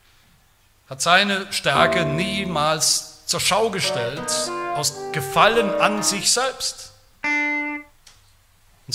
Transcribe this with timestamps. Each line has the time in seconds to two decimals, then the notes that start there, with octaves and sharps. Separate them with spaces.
1.75 D#2 E4 C#5 C6
3.83 F#3 D#4 D5 E5
4.16 D3 A#3 B3 D#4 D#5 G5
4.46 F4
4.93 G4
5.54 C#3 D#4 D5
5.97 F4
7.24 D4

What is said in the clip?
hat seine Stärke niemals zur Schau gestellt, aus Gefallen an sich selbst und